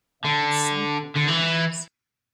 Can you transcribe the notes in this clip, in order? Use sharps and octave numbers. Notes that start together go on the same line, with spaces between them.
D3
D3
E3